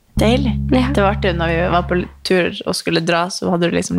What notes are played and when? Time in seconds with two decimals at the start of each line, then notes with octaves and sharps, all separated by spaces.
0.17 C#2 C#3 G#3